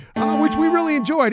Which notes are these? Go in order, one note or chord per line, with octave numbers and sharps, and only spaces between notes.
A3 G5